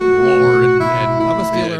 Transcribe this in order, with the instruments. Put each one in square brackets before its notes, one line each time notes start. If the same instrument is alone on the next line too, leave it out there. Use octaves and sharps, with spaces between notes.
[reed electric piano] A3 [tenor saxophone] F#4
[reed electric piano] B2
[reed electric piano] B2 [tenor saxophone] E4
[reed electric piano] A3 [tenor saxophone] E4